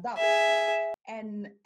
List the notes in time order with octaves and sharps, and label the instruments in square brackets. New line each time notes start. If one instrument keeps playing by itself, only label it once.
[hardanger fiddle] G#4 E5